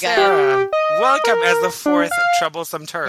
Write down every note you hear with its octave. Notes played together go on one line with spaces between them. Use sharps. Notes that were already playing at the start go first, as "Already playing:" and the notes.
G4
D#5
A#4
D4
F5